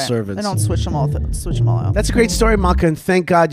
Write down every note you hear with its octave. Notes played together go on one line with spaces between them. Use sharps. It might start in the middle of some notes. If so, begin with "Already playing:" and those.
G#2
D2
D3
D2
E1
A#2
G2
G#1
F3
F#1
C2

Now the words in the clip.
servants. They don't switch them all. Th- switch them all out. That's a great story, Malka, and thank God.